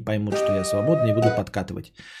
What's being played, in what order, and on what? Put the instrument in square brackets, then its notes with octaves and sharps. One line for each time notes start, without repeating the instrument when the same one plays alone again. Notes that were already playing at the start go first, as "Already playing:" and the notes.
[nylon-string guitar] G4 [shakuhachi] D#5
[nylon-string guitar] B4 F#5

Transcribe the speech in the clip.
поймут, что я свободна и будут подкатывать.